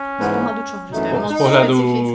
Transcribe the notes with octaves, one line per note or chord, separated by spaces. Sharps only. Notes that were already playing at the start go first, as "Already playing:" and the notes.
Already playing: C#4
G#2 E3 B3
F#2 E3 A3 D#4
D#4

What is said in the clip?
Z pohľadu čoho? Že to je z pohľadu